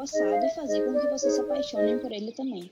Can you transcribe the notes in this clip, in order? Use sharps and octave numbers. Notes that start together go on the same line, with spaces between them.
D#4 G#4 C5 D#5
F5
E5
D#4 G#4 C5 D#5
D5
D#4 G#4 C5 C#5
D5
D#4 G#4 C5 D#5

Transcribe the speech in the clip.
assado e fazer com que vocês se apaixonem por ele também.